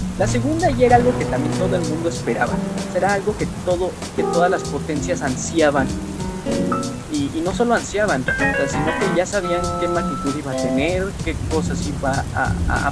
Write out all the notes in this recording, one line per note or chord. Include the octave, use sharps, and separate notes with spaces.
A#2
B2 B3
G3
F3 A#3 G4 G#4
F2 C3
G3 D4 D#4 G4
F#3
D2 A#2 A#3 C#4
B2 E6
C5
C#4 A4 C#5 D#5 G#5
B4 C#5
G#2 B2 D3 D#3
B3 C#4 D#4
E3 F3 A3 B3
F3 E6
C4 E5